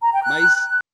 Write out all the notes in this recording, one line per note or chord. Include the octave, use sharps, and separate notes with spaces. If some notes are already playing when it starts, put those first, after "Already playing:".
A#5
G5
F#6